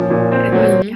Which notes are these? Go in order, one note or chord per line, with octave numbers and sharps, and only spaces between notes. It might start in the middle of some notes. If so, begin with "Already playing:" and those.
Already playing: A#2 F3 A#3 C#4
A#2
C4
F#3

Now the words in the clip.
ähm, also die mhm.